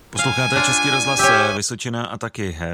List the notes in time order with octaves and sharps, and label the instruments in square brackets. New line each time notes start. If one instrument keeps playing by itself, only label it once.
[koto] F5 [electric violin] G#5
[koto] D4 F4
[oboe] G4 [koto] C#5 E5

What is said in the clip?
Posloucháte Český rozhlas Vysočina a taky